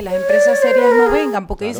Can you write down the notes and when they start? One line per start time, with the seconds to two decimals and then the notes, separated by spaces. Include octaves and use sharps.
0.11 C#5
0.29 D5
0.49 C#5
0.62 C5
0.78 B4
0.91 A#4
1.06 G#4